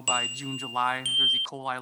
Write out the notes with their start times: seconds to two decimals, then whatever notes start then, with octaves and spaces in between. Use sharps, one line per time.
0.08 F7
1.06 G7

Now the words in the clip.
by June, July, there's E. coli